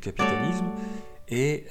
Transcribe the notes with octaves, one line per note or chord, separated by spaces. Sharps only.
G3 A3 F#4 A4 C#5 D5